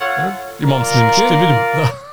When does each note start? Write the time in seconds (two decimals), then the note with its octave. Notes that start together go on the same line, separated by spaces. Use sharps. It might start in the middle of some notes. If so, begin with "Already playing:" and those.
Already playing: F4 A4 C#5 F#5
0.64 F4 A#4 D5 F5